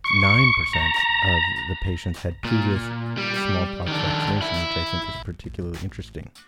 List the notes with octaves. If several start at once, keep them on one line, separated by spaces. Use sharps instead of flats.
C#6
A#5
A#2
G3
D#3 D4
E4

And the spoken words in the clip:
9% of the patients had previous smallpox vaccination, which I think is particularly interesting.